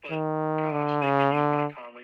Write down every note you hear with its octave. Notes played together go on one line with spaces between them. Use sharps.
D#3
D3
C#3
D3